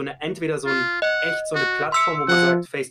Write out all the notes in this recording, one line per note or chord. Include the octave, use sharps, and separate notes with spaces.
F4
D#5 F#5
F#4
E5 C6 E6 C#7
F3 F#5